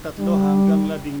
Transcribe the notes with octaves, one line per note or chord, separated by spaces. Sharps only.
G3